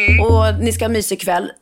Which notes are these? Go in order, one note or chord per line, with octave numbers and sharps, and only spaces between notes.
E2
F2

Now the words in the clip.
och ni ska ha mysig kväll.